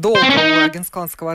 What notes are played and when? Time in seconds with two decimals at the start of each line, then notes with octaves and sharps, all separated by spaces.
0.15 C5
0.22 C4
0.30 C#4
0.37 D#4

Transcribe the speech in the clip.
долго у Агенсканского